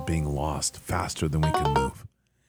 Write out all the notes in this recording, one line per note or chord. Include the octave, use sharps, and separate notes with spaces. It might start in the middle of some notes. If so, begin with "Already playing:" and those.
Already playing: C4
D#4
F#4
A4
A#4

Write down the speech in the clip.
being lost faster than we can move.